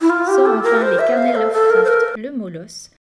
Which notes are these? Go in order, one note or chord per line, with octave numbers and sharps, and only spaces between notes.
E4
F4
G4
A4
A#4
C5
E5
F5
A4
A4
A#4
C5
A#4